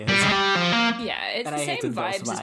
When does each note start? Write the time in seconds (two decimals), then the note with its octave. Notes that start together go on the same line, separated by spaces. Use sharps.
0.09 G3
0.22 G#3
0.32 G3
0.56 F3
0.73 A#3